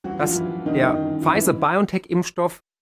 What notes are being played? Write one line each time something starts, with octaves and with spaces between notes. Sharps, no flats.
E3 F#3 F#4
G2 F3 F4
G2 E3 E4
E3
D3 D#3 D#4
F#2 D#3 D#4
F#3
F#2
F4
C#3 E3 E4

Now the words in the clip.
dass der Pfizer-BioNTech-Impfstoff